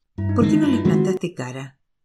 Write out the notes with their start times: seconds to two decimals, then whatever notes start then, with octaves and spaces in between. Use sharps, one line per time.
0.18 G2 E4
0.29 D#4
0.40 D#3 G#3 C4 D#4
0.51 E4
0.62 G2 F4
0.85 D#3 G#3 C4 F#4